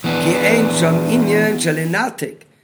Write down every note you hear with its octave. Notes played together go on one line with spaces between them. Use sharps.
E3 B3 D4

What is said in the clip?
כי אין שם עניין של לנתק,